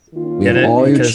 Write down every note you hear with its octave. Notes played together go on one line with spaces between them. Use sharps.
D#3 A#3 C#4 F4
D#4